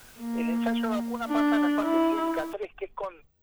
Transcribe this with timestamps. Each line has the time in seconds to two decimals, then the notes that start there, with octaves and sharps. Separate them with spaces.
0.20 A#3
1.29 D4
1.83 E4